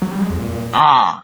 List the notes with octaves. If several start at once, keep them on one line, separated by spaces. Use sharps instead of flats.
F#3
G3
G#3
F2
A#2